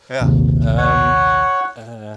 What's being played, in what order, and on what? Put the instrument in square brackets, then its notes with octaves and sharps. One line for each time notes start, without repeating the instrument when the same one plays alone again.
[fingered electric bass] A#1 D#2 C3
[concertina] C#5 F#5